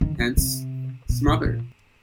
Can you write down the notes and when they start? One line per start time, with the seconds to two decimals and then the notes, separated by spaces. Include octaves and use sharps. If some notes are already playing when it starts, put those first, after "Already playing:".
0.01 D#3
0.19 D3
0.37 C3
1.09 B2
1.28 A#2
1.45 A#2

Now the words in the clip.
hence Smothered.